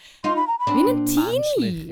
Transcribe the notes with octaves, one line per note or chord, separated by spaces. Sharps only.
D#4 F4 C6
B5
A#5
B5
C4 D4